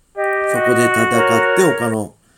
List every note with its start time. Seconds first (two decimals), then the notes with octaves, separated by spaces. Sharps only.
0.18 G4 D#5
0.55 F#4
1.14 A#4 C#5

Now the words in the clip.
そこで戦って他の